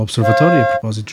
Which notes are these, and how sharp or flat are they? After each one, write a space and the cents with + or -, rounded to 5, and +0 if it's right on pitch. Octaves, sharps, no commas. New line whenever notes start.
C5 +45 F5 -25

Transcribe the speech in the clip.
Observatory, a propósito